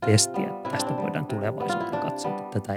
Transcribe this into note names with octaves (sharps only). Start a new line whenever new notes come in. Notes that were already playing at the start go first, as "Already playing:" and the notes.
C3 F4
G3 B3
C3 E4
D4
C4
D4
G3 B3
C3
G3 B3
F4
E4
C3 D4
G3 B3